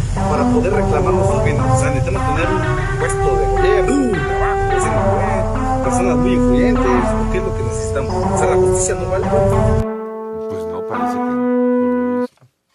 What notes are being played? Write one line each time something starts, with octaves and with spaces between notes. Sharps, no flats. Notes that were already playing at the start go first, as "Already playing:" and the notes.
G3
B3
G3
F#3
G3
A3
C4
C4
E4
D#4
F#4
F#4
G4
G4
F#4
G4
F#4
A3
G3
G3
A3
C4
B3
C4
B3
A3
F#3
G3
F#3
G3
A3
B3